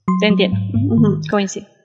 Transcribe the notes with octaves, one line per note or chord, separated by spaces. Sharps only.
F#3 C6
F#3
G#2
G#2
D#3